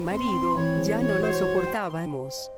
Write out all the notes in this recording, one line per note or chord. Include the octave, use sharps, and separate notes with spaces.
C4 C6
C4
E3 C#5
G#3
E3 C#5
F#4 C5
C#5
F#4
C5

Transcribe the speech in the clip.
marido, ya no nos soportábamos,